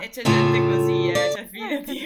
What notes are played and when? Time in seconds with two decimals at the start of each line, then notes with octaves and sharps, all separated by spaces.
0.25 A2 C#3 F4 A4 E5
1.15 D5